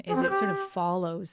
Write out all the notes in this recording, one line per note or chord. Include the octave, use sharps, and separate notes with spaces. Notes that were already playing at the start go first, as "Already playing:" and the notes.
G#4
C4
C5
G4